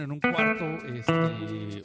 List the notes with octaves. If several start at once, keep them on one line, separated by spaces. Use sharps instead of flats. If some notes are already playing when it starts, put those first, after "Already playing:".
B3
A3
E3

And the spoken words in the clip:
en un cuarto, este,